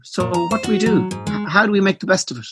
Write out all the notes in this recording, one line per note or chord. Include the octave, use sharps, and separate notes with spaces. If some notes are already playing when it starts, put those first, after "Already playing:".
A#2
A#5
C5
F#4
F#3
G#2
G#3